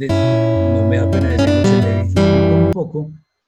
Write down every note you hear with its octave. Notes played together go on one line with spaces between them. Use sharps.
G2 C#4 E4
B2
A#2
F#2
G2
F#2
G3
E2 A#3
B3
G2 C#4
F#2 B3 D4
A#2 G3 B3
G2 E3 G3
F#2
E3 G3